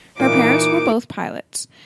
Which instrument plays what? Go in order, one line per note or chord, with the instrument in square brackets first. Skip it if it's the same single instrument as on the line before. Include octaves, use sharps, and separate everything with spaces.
[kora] A#2 [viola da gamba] E3 D#4 [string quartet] D6